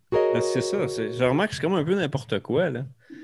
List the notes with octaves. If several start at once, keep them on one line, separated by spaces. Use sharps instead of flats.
F#4 G#4 A#4 C#5 D#5